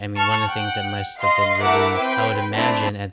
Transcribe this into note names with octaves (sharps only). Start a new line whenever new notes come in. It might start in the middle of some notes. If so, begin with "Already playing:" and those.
A5 C#6 F6
F#5 G5
D#5 F5 C6 C7
A3 E4 A#4 E5 F#5 D6
C4 B4 G5
A3 C4 D4 E4 D5